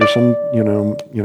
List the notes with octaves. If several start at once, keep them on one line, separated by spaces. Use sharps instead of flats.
D5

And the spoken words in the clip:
or some, you know, you